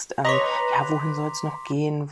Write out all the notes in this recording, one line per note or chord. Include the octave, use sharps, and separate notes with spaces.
B4 C#5 D#5 A#5 C6 D6 B6